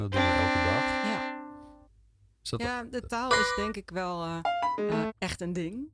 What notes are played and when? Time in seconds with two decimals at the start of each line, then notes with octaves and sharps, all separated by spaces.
0.12 C4 D4
3.31 B4 C6 D6 F#6 A#6
4.45 F5
4.62 B5
4.78 G#3
4.92 A3